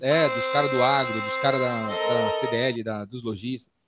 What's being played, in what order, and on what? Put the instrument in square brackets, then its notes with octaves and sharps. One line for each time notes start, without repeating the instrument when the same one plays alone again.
[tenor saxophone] C4 [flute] C5
[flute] A4 [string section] A#4 D#5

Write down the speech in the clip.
É, dos caras do agro, dos caras da, da CDL, da, dos lojistas.